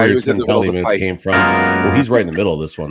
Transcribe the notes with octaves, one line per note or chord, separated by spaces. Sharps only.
F#2 G#3 A#3 B3 F4 A#4